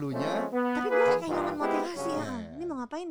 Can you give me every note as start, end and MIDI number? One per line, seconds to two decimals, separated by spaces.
0.12 0.46 53
0.12 0.46 56
0.12 0.46 57
0.12 0.46 60
0.12 0.46 61
0.52 0.84 59
0.89 1.16 58
0.89 1.16 68
0.89 1.16 71
1.29 1.51 43
1.29 1.51 46
1.29 1.51 52
1.29 1.51 65
1.60 1.82 56
1.60 1.82 59
1.60 1.82 60
1.60 1.82 64
1.60 1.82 67
1.95 2.21 43
1.95 2.21 49
1.95 2.21 54
1.95 2.21 61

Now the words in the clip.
elunya Tapi gue kayak kehilangan motivasi ya. Iya, iya, Ini mau ngapain?